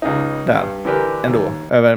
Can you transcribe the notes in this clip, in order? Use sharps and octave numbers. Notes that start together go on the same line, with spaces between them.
C#2 C#3 D#4
G2
D3 E3 D4 G4 A#4 B4
D#2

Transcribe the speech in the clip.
där ändå. Över.